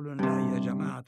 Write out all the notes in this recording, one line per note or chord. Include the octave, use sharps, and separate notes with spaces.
G2 C3